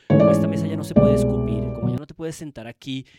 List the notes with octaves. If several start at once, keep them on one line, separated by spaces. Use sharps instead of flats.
G#2 E3 A3 C#4 C#5
D5
C#5
C2 B2 G#3 C4 D5
B2 F#3